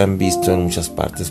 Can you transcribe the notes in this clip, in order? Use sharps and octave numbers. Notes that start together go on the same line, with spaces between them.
F4